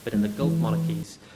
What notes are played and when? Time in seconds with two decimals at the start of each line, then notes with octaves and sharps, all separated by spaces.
0.14 G#3
0.41 E3
0.67 E3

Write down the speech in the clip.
But in the Gulf monarchies,